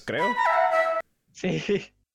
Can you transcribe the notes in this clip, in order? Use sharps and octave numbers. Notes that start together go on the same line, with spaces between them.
B5
A#5
E5
F#5
E5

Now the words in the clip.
creo. Sí.